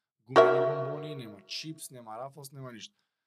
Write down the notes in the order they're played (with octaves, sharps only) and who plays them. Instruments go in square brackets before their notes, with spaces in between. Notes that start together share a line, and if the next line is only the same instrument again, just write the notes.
[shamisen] F#4 A#4 E5